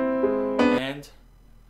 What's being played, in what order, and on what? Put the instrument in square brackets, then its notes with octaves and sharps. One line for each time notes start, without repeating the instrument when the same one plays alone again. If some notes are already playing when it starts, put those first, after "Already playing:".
Already playing: [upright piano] C4 E4
G#3
[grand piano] B3 [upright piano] D4